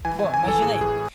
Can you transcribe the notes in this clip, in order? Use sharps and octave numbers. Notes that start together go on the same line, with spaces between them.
E3 G#5
G#5
G#1
G#5
E3 A4
A2 G#4
E3 G#4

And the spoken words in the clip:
Bom, imagina aí.